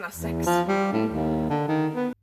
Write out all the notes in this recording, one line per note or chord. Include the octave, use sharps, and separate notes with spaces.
E2
F3
G3
A2
D#2
D3
D#3
B3